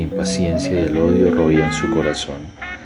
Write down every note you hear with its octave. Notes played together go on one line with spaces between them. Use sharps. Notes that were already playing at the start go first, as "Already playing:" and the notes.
Already playing: C#4
F#3 B4
E5
C#3
E5
C#4 D#5
C#5
A3 D#5
B3 B4
A4
B4
B3
D#3
A3
E4